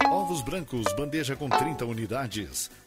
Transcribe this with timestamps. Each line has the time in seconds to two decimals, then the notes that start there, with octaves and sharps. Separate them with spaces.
0.01 C#4 G#5
0.86 D5
1.51 G#3 F#4 A4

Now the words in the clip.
Ovos brancos bandeja com 30 unidades,